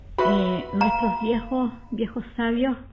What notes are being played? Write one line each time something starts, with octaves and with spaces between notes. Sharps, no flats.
F#4 B4 E5 B5
F5 A#5